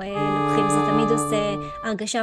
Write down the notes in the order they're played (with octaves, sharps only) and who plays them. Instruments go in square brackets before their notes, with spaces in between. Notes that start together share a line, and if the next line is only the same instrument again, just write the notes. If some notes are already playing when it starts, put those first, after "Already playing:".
[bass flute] D3 [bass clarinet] G#4 [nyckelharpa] D5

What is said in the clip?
אה, לוקחים זה תמיד עושה הרגשה